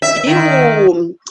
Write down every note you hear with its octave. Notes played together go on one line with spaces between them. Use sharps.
E5
D#3